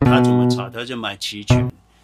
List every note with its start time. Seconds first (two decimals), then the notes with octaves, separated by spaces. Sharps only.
0.02 C#3
0.06 B2
1.50 B2